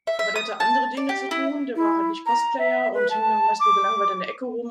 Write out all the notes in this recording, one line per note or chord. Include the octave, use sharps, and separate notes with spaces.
E5
E5
D#6
A5
D5
G4
E4
E4
A#5
E5
B4
A5
D6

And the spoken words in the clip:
Aber der hatte andere Dinge zu tun. Der war halt nicht Cosplayer und hing dann meist nur gelangweilt in der Ecke rum